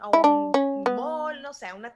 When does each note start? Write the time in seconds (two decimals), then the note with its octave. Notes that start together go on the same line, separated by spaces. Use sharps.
0.13 E4
0.24 D4
0.54 C#4
0.86 B3